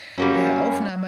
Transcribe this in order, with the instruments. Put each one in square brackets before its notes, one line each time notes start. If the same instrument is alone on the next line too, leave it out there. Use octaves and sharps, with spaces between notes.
[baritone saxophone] F#2 [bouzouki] G3 A#3 C#4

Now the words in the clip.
äh, Aufnahme,